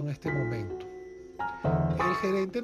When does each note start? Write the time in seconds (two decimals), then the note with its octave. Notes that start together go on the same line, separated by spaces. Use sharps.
0.25 B1 F4 B6
0.70 F#4
1.39 G#5 A#5 F6
1.64 G1 E2 C5 D#5 E5 F#5
1.99 G#5 C6 C#6 D#6 E6 A6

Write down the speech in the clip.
en este momento. El gerente